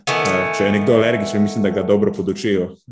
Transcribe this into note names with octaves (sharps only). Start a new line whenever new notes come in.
D#3 E3 A3 B3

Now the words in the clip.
eh, če je nekdo alergičen, mislim, da ga dobro podučijo,